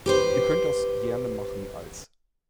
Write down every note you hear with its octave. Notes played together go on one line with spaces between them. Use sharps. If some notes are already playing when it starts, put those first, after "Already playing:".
G4 B4 C5